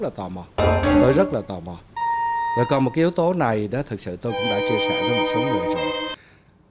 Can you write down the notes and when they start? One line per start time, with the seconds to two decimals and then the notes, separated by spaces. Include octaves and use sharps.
0.58 F2 A3 C4 D#4
0.83 D1 G#3 C#4 D4 G#4 C#5
1.96 A#5
4.29 D#4 B4 G5
5.76 C5